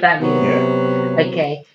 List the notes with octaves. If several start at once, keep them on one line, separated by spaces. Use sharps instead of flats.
C3 F#3 B3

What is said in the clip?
values. Yeah. Okay.